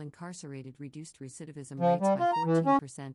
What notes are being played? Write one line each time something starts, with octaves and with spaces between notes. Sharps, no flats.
F3
G3
F4
A#5
E3
C#4